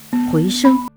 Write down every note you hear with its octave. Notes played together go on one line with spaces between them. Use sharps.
B3
B5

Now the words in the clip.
回声